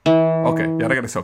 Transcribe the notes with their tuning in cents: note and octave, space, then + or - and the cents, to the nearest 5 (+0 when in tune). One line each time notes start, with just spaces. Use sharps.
E3 -25